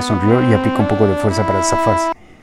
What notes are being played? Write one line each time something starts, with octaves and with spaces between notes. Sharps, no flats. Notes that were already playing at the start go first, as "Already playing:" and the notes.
Already playing: B3
C4
D4
E4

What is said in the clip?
sonrió y aplicó un poco de fuerza para zafarse.